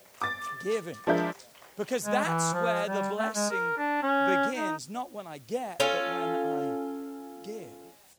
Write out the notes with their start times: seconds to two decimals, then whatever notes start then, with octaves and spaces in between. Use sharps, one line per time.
0.22 D6 A6
1.07 F3 G#3 D4 A#4 E5 G6
2.04 G#3
2.25 E3
2.53 F3
2.86 G3
3.18 A3
3.35 G#3
3.51 A#4
3.78 D4
4.03 C#4
4.54 D#4
5.80 C#4 F4 A4